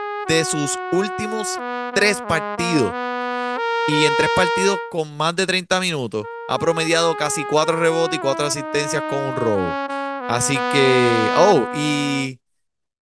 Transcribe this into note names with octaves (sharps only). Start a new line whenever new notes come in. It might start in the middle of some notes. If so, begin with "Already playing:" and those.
Already playing: G#4
F#4
B3
B3
G#3
A#3
B3
A#4
A#4
A#4
G#4
G#4
A#4
F#4
E4
D#4
C#4
C#4
B3
B3
B3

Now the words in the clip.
de sus últimos tres partidos. Y en tres partidos con más de 30 minutos, ha promediado casi 4 rebotes y 4 asistencias con un robo. Así que, oh, y